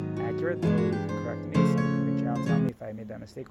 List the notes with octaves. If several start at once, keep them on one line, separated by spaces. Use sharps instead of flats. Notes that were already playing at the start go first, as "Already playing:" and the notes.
Already playing: G#2 D#3 F#3 B3 D#4
F#4
G2 E3 G#3 B3 D4 F4
F#4
G4
C5
C#3 F3 A3 C#4 C5
C#5
C5
C3 E3 G#3 C#5